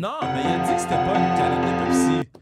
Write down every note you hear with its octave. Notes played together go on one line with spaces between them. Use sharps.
F1 F#5
F3 F#5
F3 F5
F1 F#5
F3 F#5
F1
F3
F2